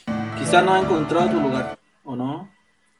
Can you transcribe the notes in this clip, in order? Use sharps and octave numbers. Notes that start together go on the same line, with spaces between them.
A2 D5 F#5
E5
E3 D4 D5
E5
D2 D5
D3 A3 E5
F#5
E5
D5 F#5